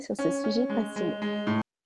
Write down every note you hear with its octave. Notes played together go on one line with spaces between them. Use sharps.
C#4
C#4
G#3
G#3
G#3
A2